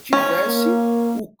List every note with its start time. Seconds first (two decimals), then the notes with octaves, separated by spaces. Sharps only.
0.13 C#4
0.46 A#3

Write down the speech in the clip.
tivesse, o,